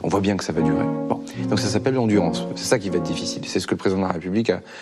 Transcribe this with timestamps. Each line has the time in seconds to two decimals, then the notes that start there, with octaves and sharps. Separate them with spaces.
0.56 D#3 A#3 C#4
1.33 A#2 F#3 C4
2.10 F3 A#3 C#4
2.88 F3 A#3 C#4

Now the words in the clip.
On voit bien que ça va durer. Bon. Donc ça s'appelle l'endurance. C'est ça qui va être difficile. C'est ce que le président de la République a,